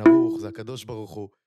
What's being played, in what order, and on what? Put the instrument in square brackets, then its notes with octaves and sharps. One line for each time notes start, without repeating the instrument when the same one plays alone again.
[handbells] E4